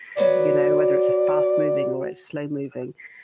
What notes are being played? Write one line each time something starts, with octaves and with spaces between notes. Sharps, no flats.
F#3 B3 F#4 D5